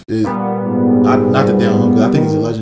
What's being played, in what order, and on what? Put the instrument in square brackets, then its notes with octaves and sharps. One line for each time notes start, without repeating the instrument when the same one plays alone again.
[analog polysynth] A#2 G3 B3
[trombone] G#2
D#3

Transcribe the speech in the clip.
is not not to down him because I think he's a legend